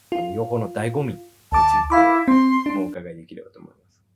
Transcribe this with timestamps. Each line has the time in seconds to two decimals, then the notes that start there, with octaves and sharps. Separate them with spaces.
0.12 F4
1.52 D2 A5 D6
1.90 E4 F5 B5 D6
2.28 C4 C6
2.66 D4